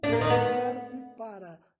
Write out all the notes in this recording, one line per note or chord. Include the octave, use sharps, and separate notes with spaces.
D4
A#3
D#3
B3